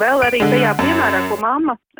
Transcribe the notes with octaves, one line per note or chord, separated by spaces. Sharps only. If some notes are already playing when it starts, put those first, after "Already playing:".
D7
D3 G#3
F#2